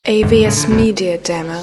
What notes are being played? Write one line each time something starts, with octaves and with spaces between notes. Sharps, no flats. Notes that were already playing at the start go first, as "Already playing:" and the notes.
E2 G#2 D3
A2 C#3 F3 G#3
D3
G1 C2 B2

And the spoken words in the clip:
AVS Media Demo.